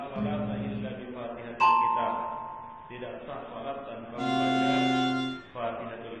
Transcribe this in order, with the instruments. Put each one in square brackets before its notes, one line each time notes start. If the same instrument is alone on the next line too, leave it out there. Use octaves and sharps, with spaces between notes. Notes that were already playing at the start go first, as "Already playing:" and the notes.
[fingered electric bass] B1 F2 A2 G#3
[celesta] A5 A#5 C6 E7
[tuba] C3 [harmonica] F4 F#4 F5